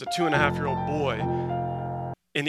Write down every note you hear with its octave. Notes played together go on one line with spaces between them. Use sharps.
F5
G5
F1 F2 F3 A5
A5
G5
F1 F2 F3 G5
F5
F5